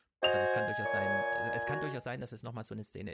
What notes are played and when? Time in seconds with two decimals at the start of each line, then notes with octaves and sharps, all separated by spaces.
0.23 F#4 C5 D#5 G#5 F7
0.85 A#2 C#5
1.67 F#4